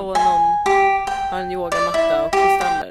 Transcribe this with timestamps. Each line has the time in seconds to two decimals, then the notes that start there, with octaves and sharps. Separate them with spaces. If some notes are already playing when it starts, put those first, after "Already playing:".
0.15 G#5
0.66 G4
1.07 G5
1.72 D5
1.94 E4
2.33 G4
2.61 G5